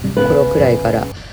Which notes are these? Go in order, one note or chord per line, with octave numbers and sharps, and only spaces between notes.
C#3 B3 B4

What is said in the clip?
頃くらいから